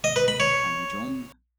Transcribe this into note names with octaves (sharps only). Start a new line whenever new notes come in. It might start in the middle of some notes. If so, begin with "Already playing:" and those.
D#5
B4
B5
C#5